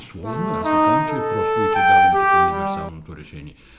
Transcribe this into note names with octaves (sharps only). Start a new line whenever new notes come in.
A3
D#4
A4
G5
G4
G3